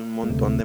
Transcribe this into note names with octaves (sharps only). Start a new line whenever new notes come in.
G#3
D2 C3 A3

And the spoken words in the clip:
un montón de